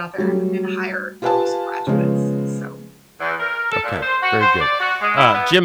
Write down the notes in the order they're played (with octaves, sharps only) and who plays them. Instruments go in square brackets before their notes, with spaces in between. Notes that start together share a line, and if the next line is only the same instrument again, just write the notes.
[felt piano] F#3 G3 A3
F4 G4 B4 F5 G#5 A5
C#3 F3 G#3 B3
[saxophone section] E2
A#4
A4
A#2
C5
F#4
C5
D5
F#4
G#3
E4
B3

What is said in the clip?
out there and, and hire those graduates so Okay, very good. Uh, Jim